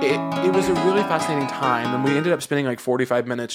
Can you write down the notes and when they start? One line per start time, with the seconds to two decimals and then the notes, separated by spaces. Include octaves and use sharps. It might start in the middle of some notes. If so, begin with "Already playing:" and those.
Already playing: G#3 C#4
0.10 E3
0.32 G#3 C#4
0.54 G3
0.75 B3 E4 G#4
0.97 G3
1.19 B3 E4 G#4
1.41 G#3
1.63 D#4 A#4
1.85 G#3
2.06 D#4 A#4